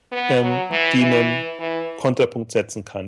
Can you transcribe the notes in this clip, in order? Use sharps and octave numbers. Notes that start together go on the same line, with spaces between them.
B3
F#3
E3
E3
E3